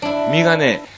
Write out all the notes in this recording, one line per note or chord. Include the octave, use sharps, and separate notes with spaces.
D4 E4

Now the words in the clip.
身がね、